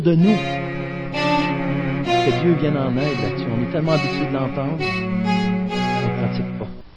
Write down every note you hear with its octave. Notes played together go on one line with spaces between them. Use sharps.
C#3 F3 F4
C#3 F3 D4
B2 F#3 F4
C#3 F3 F#4
C#3 F#3 F#4
A2 F#3 F#4
G#4
B2 F#3 G#4